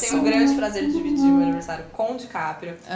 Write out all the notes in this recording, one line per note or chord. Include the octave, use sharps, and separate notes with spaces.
C#4
D4
C#4
D4
E4
D4
C#4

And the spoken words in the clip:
tenho o grande prazer de dividir meu aniversário com o DiCaprio.